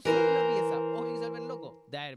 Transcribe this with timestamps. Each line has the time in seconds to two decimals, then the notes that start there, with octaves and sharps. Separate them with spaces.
0.05 E3 A#4 C5